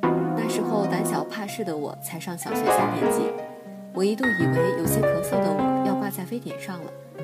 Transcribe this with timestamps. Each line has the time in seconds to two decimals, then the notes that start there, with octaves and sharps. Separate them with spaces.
0.03 E3 B3 C4 D#4 F4 F#4
2.49 A3 B3
2.66 F#4 G#4 C5 D5 D#5 G#5
2.78 A#1 C6
3.01 G#3 A#3 B3
4.23 A#6
4.40 C3
4.56 B4
4.84 C#2
5.03 D5
5.32 G3
5.59 C4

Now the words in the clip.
那时候胆小怕事的我才上小学三年级。我一度以为有些咳嗽的我要挂在非典上了，